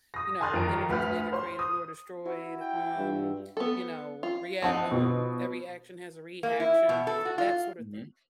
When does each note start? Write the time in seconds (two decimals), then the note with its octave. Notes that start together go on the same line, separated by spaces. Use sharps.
0.14 D#6 A#6
0.41 G#5 A5 C6 F6 F#6 A6
0.53 F2 D#3 A#4 A#5 D7
0.89 D2 B4 F6
1.33 C5 C6
1.59 D#6
2.25 E4 F#4 D6
2.61 G5
2.97 G2 F4 E5
3.57 B3 A4
4.23 F4
4.62 F3 C4 D#4 F#5 A5
4.91 B2
6.43 A#3
6.60 E4
6.89 B2
7.07 A4
7.25 F#4
7.38 F4